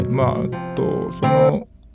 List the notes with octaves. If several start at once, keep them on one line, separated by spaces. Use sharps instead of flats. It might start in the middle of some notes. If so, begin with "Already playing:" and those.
Already playing: B2 F#3
C3 F3
C3 C4